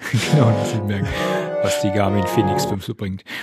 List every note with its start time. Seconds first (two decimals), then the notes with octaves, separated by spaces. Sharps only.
0.22 D3 F3 G3 G#3 B3
0.87 C#3
1.13 D#3 E3 F#3 G#4 C5 D5
1.44 D4 F#5
2.06 F4 A#4 C5 D#5
2.28 D2 A#2 C#3 F#3 G#4 G#5